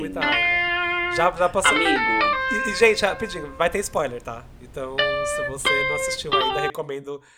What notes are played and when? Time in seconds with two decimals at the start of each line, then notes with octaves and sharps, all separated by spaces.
0.23 D4
0.32 F4
1.66 C5
1.76 A4
1.85 G4
1.96 A4
2.21 D5
2.33 C5
4.99 D5
5.66 C5
6.33 G4
6.41 A4
6.50 G4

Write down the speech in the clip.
muita raiva. Já, já passou. Amigo, E, e, gente, rapidinho, vai ter spoiler, tá? Então, se você não assistiu ainda, recomendo